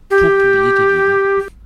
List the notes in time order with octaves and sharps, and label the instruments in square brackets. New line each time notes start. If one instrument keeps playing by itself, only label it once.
[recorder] G4